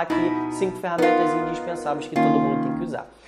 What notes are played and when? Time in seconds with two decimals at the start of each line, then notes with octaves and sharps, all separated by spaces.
0.10 B2 D#4 E4
0.98 B3 D#4 F4 A#4
2.16 D#3 A#3 C#4 F4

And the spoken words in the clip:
aqui cinco ferramentas indispensáveis que todo mundo tem que usar.